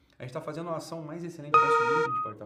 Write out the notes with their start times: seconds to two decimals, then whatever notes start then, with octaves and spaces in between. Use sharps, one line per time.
1.54 A#4 D#6